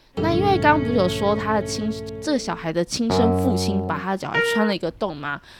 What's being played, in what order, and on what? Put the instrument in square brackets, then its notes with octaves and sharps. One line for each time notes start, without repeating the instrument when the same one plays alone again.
[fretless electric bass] A#1 G2 D3 [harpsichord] A#2 G3 A4 [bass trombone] A3 [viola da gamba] C#4
[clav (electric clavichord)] F#2
A#4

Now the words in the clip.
那因为刚刚不是有说他的亲这个小孩的亲生父亲把他的脚踝穿了一个洞吗？